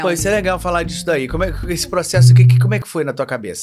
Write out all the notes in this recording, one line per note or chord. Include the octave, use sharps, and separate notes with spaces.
A1
F3
F#1
F4
B2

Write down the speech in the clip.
Pô, Um- isso é legal falar disso daí. Como é que esse processo, que, como é que foi na tua cabeça?